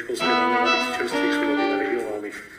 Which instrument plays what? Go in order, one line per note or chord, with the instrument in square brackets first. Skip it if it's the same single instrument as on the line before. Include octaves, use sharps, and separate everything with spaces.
[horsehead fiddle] B3 [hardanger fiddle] E5
[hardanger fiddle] E5
[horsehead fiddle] D4 [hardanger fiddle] A#4
[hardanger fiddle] G4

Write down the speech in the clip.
školské dálne variť z čerstvých surovín a regionálnych.